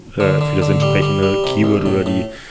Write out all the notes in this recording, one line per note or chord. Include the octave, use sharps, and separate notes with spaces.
D3
D3
D3
G3
G3
G3
C3
C2
A2
A2